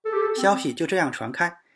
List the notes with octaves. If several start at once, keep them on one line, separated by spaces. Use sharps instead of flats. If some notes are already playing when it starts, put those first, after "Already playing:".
A4
G4
A4
C4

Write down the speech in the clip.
消息就这样传开。